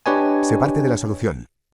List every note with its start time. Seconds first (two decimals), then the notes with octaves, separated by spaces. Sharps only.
0.06 D4 G4 B4 C#5 D#5 G#5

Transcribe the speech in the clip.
Se parte de la solución.